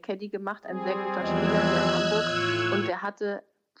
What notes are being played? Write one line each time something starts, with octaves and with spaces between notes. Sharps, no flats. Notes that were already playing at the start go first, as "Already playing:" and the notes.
G3 C4 G#4
E2 F3 D#5 E6 F#6 G#6
A2 F4 C#5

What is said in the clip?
Caddy gemacht, ein sehr guter Spieler hier in Hamburg. Und der hatte